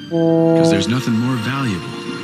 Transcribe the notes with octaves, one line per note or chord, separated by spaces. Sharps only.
E3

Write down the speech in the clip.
Because there's nothing more valuable